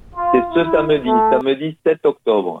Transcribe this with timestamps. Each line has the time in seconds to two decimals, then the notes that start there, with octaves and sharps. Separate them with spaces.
0.15 F4
0.51 E4
1.06 A3